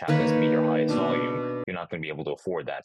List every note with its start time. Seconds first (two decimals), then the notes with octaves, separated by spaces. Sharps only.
0.08 D#3 A#3 B4 C#5
0.89 B2 D4